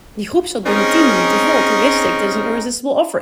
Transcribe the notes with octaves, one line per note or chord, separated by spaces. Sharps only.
C4 C#4 D#4 G#4 A#4